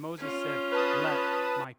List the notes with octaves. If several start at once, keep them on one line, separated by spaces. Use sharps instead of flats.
C#4 F4
B4 A5 D#6